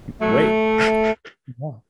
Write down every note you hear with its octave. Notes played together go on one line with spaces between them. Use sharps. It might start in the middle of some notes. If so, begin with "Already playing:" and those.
B2 F#3 A3